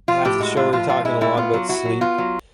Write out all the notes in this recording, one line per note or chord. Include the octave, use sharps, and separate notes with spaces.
F3 F4
A2 G4
G#3 F#4
A2 F4
F3 F4
A2 F4
G#3 E4
A2 E4
B3 F4
F#3
E4 F#4
F#3
B3 F4
F#3